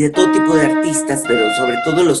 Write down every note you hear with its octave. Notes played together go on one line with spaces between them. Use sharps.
D#4
F5